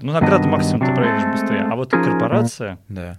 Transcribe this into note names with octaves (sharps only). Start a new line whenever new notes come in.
G2 D#3 F#3 B3 D4 D#5
C3 F#3 D4
G#3 A3 C4 A4
F3 C#4 D#4 F4 G#4 A#4
A#2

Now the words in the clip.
Ну, награды максимум ты проедешь быстрее. А вот корпорация, Да.